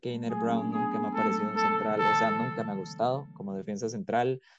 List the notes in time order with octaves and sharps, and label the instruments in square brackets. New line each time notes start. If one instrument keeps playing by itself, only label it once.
[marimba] F#3 A3
[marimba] F#3 A3 [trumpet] G#4
[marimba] A3 C#4
B3 D4
[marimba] B3 D4 [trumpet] G#4
[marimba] G#3 B3
[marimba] F#3 A3 [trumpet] A4
[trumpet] A4
[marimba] B2 D3
C#3 E3
[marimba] C#3 E3 [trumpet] A4
[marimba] D3 F#3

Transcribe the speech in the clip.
Keiner Brown nunca me ha parecido un central, o sea, nunca me ha gustado como defensa central.